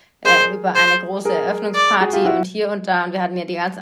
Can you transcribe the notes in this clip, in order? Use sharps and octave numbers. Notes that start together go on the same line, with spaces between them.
G#4 A#4 C5
C5
G#4 A#4
D5
F#4 G#4
F4 G4
E4 F#4